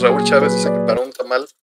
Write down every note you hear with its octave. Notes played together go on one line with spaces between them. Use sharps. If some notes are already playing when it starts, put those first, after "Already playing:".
Already playing: A#2 F#3
G#4
A#2
F#3 B4
A#2 D5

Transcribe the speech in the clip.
Raúl Chávez dice que para un tamal